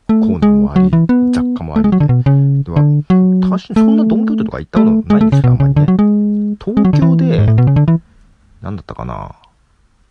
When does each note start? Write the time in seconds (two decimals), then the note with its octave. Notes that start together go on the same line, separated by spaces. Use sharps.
0.09 A3
0.42 G#3
0.76 F#3
0.93 E3
1.09 B3
1.76 A3
1.84 G#3
1.92 F#3
2.00 D3
2.09 B2
2.26 C#3
2.76 D3
3.10 F#3
3.76 A3
4.76 A3
5.10 G#3
5.21 A3
5.32 C#3
5.44 B2
5.60 C#3
5.76 D3
5.88 F#3
5.99 G#3
6.77 G#3
6.85 F#3
6.93 D3
7.02 E3
7.38 G#2
7.48 A2
7.58 B2
7.67 C#3
7.76 D3
7.88 E3